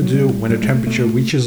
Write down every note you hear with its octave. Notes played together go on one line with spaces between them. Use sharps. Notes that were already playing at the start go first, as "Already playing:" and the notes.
F#3
B2 G3
A2 G3
G#3
A3
B2 A3